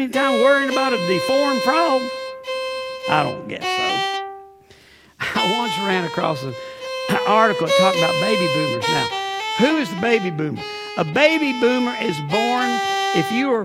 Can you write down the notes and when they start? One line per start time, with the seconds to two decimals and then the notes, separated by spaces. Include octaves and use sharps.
0.13 C#5
0.70 C5
2.45 C5
3.02 C5
3.61 F#4
3.89 G4
5.35 A4
5.64 A4
5.92 A#4
6.21 C5
6.51 C5
6.80 C5
7.08 B4
7.67 C#5
7.95 C5
8.82 A#4
9.11 G4
9.40 A4
9.69 E4
9.98 G4
10.56 G#4
11.14 A4
12.30 G#4
12.59 G4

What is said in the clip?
any time worrying about a deformed frog? I don't guess so. I once ran across an article that talked about baby boomers. Now, who is the baby boomer? A baby boomer is born if you were